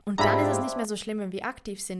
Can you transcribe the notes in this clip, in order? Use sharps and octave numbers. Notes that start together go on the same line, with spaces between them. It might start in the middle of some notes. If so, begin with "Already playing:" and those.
G#2 C4 D4 E4 F4 G4 A#5 B5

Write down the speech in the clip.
Und dann ist es nicht mehr so schlimm, wenn wir aktiv sind.